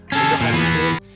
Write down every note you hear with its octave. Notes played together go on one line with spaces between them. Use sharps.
C#4 A4
A#2
E3 B3